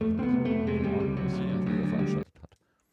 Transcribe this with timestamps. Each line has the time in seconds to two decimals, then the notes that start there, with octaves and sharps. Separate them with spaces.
0.01 F2 A3
0.18 F#1 C4
0.23 B3
0.34 C3
0.45 A3
0.51 F2
0.67 C3 G#3
0.83 C3 G3
1.00 C#2 G3
1.17 C3 F#3
1.33 D2
1.49 D2
1.66 D2
1.83 D2
1.99 D3 G3